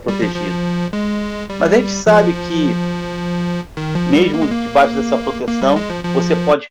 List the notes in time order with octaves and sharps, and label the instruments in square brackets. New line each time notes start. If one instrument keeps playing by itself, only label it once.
[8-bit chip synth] G3
F3
F3
G#3
G3
F3
D#3
F3
G3
A#3
G#3
A#3
A#3
G3
G#3
F3
F3